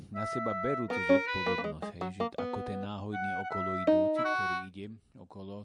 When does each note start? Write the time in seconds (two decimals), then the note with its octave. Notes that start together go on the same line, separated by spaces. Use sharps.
0.15 E5
0.90 B3 A#4
1.09 C#4
1.27 B4
1.46 A#3
1.58 A#3
1.64 G#3
1.82 G#3
2.01 F#3
2.20 A#3
2.38 B3
3.13 F#5
3.43 F#5
3.50 E5
3.87 D#4
4.17 E4
4.25 F#4